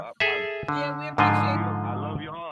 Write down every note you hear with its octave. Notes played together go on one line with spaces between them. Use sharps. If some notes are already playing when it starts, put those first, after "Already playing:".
G#4 A4 E5
D3
G#2 D3 F3 F4 D#5 G#5